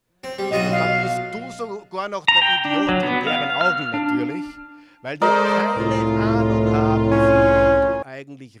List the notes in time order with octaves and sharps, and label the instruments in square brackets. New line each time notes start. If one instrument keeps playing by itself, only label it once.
[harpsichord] C4
G3
[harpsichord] B1 F4 F#4 [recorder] D#5
[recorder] F5
[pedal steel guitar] A#5
G5
D4
F#3
B3
F5
F6
D4
[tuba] G#3 [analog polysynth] A4 C5 D5 [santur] A#4 D#5
[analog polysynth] C2 F4 [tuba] A2
[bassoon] C#4